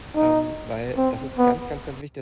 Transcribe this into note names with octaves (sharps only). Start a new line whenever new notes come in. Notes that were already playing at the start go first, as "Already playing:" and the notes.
D#4
C4
B3